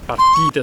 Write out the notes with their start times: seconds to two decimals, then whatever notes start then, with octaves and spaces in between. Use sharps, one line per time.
0.19 C6
0.34 C#6